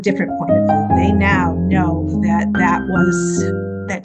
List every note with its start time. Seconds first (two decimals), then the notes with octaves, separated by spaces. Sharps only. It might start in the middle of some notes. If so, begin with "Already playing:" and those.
0.07 C#4
0.28 F5
0.49 G#2 D#5
0.69 G5
0.90 F1 G#5
1.31 F1
1.72 D#3
2.13 G#3
2.54 C2 G6
2.95 F3 F6
3.37 G2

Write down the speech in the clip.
different point of view. They now know that that was that